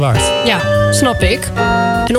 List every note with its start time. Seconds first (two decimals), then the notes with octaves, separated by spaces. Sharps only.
0.15 G3 C4 G#4 A#4 E6 F#6
0.59 G#2 D5 G6 A6
1.20 F#3
1.56 E3 A#3 G#4 A#5 F6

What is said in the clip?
waard? Ja, snap ik. En